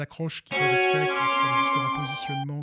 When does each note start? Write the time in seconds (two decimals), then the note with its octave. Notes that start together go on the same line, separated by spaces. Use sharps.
0.53 C#4 F#4 G#6
1.11 C6 D6
1.96 G5